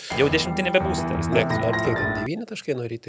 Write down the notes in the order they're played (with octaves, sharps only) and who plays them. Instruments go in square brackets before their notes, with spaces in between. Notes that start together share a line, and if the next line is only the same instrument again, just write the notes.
[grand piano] F1 C7
E2
G3
G3
E2
E3
E2
C3
A2 A#6
F3
A#6
A#1
A6
A2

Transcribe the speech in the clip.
Jau dešimtinė bebūsite vis Ne, tiek. tai čia. dar kiek ten, 9 taškai nuo